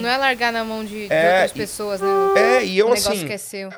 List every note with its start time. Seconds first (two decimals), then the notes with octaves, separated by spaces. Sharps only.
2.01 G4